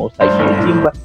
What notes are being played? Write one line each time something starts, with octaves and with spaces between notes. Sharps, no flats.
G2 C5
G1
A2